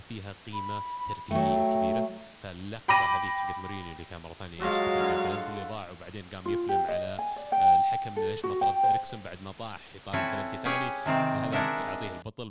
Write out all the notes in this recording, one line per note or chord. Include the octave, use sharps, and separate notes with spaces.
B5
F#3 A3 G5
G5 B5 D6 A#6 D#7
F#3 G#3 F4 F#4 A4 F5
D3 A4
F4
G4
D#5
G#5
D5
G5
A4
F#4
G5
C5
C4 C#4 E4 A4 B4 C#5
C#4 G4 G#4 B4 C#5
C3 D#3 C4
G#3 D4 D#4 A#4 E5 F#5